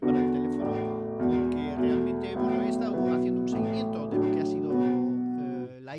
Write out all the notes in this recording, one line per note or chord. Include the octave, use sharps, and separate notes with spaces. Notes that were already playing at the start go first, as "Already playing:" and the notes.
E2 D3 B3 D4 F#4
A1 A2 A3 F#4 D5
E1 E2 B2
E2 B2 A3
A1 A2 F#3 B3
B1 B2 B3 E4 B4
A1 A2 E3 A3
A1 A2 F#3 D4
B2 B3 F#4